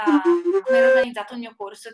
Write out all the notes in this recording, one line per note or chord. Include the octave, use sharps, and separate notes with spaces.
E4
D4
F4
F4
G4
C5